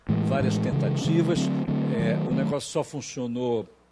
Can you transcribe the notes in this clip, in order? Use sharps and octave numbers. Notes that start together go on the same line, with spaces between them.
A2 E3 G#3
A2 E3 G#3
C#3 E3 G#3
C#3 E3 G#3
D3 F#3 A3 C4
D3 F#3 A3 C4
D#3 F#3 A3
D#3 F#3 A3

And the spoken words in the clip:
várias tentativas, é, o negócio só funcionou